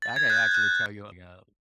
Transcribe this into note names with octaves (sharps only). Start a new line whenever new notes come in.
A6
G#6
F#6 G6
F#6